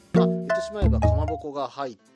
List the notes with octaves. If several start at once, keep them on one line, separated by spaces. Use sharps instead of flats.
F3 A#3 F#4 A#4 E5
E5 C6 F#6 A6
D2 A2 A3
D#2 G#2 D#5 G#5
F5